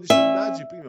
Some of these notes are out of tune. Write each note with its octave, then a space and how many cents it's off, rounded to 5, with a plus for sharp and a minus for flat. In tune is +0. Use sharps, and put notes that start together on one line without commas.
C#4 -30 E5 +0